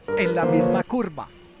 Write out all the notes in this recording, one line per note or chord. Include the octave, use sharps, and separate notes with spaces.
G2 A#4
B4
D3 F3 A#3 C5
C#5